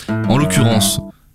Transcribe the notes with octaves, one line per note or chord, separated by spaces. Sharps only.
A2
G2
F#2
A2
G2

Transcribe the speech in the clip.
En l'occurrence,